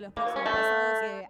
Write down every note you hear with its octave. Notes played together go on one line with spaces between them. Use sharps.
A#3
F#3
C#4
A3